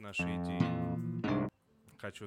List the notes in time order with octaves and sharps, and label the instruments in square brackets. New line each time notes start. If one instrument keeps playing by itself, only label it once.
[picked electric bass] F2
[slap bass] A#2 E3 F3
[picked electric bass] C2 G#2 [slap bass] G#3 C4 D4